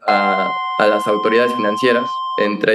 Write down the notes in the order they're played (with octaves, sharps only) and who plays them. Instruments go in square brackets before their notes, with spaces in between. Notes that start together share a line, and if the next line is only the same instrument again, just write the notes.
[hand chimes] F#5 [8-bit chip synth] C6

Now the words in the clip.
a, a las autoridades financieras, entre